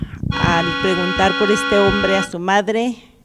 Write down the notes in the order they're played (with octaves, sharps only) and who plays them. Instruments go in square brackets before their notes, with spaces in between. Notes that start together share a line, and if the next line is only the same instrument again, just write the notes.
[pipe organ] C#4 B4 C#6 F6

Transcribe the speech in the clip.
al preguntar por este hombre a su madre,